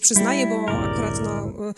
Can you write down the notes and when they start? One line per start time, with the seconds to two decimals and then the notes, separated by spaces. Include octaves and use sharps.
0.16 G3 E4
0.68 F#1 C2 A2 D3 E4 A#4 D5